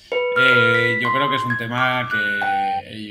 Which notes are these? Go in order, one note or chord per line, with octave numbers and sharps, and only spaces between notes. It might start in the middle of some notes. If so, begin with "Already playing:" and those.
B4
F6
B4
B6
C6
G#6
D6
F#6
G5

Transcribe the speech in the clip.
eh, yo creo que es un tema que